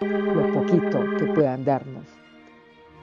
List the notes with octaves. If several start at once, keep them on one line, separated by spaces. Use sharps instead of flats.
G#3 G4